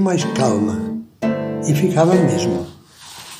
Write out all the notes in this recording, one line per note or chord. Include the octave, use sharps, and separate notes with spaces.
D#3 G3 A3 C#4 D#4
G2 D3 A3 C4 E4 E5
D2 F3 F#3 B4 D#5